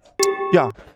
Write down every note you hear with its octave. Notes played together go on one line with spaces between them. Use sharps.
G4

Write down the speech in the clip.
Ja,